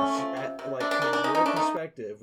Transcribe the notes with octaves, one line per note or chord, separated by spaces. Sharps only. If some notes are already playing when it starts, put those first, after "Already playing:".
Already playing: A3 C#4
F3
C3
C3
C3 D4
D4
D#3 D4
D4
C#4 D#4
D#4
A3 D4
D#4